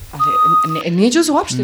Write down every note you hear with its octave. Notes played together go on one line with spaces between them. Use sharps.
D#6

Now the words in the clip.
Ali n- nije Đuze uopšte tu.